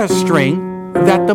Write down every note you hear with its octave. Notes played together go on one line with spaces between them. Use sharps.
F#3
F3